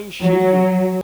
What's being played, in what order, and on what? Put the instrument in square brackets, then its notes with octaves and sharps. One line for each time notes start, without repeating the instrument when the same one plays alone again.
[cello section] F#3